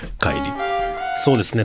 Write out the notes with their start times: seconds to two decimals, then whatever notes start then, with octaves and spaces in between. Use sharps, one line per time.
0.24 C#4
0.57 G4 F5
0.94 F5 F#5